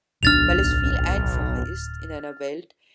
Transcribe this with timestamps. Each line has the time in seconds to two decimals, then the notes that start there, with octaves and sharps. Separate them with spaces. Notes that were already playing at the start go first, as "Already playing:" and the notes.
0.23 D1 B1 D4 F6 A6 F7